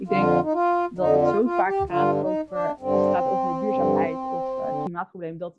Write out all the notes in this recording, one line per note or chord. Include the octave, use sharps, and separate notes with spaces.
F2 D3 F4
D#4
F4
F2 D3 D#4
F4
F4
G4
G2 D3 F4
F4
D#4
D4
G2 D3 C4
G2 D3
D3